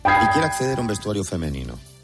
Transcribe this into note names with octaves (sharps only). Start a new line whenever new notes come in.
G5 B5 D#6 G#6 C7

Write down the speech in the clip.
y quiere acceder a un vestuario femenino?